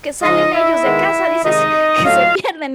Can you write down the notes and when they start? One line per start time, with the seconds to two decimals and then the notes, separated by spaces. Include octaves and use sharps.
0.22 C#3 F3 G#3 D#4 D#5
0.53 E4 E5
0.83 D#3 G#3 B3
1.43 C3 D#3 G#3 D#4 D#5
2.04 A2 F#3 A3 F4 F5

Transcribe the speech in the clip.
que salen ellos de casa, dices que se pierden